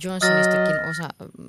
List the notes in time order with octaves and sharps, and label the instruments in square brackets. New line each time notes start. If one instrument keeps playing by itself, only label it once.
[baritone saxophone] F#3 [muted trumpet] D#5 [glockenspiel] F6 A6 A#6